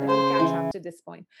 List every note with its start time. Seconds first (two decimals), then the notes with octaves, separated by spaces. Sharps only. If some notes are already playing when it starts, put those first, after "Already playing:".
Already playing: C#3
0.08 C5
0.40 E3